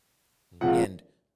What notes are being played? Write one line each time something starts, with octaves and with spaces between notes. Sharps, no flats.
C3 F3 G#3 F#5
F5